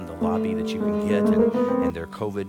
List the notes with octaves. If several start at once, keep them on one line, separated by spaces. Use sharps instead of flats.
A3
G#3
G#3
A3
A#3
B3
C4